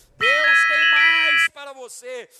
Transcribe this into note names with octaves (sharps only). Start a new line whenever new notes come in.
E6 A#6 B6 D#7 G7
G#6 D#7
E7 F#7
B6 D7